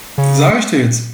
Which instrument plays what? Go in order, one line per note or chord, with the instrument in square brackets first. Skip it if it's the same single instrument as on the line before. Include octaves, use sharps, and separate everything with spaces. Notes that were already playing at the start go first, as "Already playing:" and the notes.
[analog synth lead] C#3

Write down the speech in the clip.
Sage ich dir jetzt?